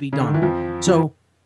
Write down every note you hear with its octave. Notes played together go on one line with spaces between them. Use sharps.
C#3
D3
D#3
E3
F2 F3
F3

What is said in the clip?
be done so